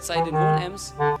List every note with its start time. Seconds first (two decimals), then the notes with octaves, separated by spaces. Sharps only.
0.15 E3
0.31 D#3
0.99 D3